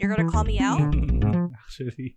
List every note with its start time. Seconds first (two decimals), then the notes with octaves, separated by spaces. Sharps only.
0.03 G3
0.18 E3
0.33 D#2
0.46 G1
0.60 C4
0.78 D3
0.92 A#1
1.09 A#1
1.22 G#2
1.33 F3